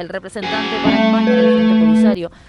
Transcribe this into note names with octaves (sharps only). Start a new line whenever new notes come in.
F#4 G#4
G3 A3 C4
B4